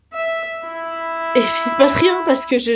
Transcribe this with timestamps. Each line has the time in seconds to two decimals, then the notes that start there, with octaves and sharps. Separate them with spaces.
0.13 E5
0.66 E4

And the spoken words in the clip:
et puis, il se passe rien parce que je.